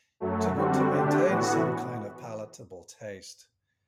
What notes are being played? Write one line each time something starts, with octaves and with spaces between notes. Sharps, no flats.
F#2 F#3 A3
D3 G3 C4 F#4
D3 A3 D4 G4
A2 E3 B3 F#4